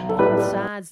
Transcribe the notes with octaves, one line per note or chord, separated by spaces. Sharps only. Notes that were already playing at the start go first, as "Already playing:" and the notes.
Already playing: B1
A4
A2 G3 B4